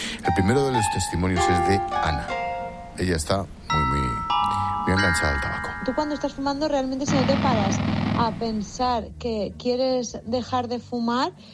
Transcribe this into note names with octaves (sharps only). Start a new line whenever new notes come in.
G5 A#5
G#5 A5
F4 G4 G#5 C6
D5 F#5 G#5
A#4 C5 F5
A#5 E6 B6
G#5 A#5 B5 D6
F6 G6 G#6 A#6 C7 F#7
E2 G#2